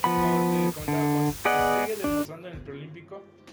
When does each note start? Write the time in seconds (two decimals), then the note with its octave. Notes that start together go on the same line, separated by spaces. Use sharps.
0.04 F3 B3 B5
0.88 D3
1.45 B3 G#4 D5 D#5 F#5
2.04 D4